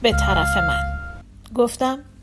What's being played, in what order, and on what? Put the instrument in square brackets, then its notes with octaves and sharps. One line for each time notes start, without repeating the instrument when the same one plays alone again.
[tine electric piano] C#2 [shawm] F5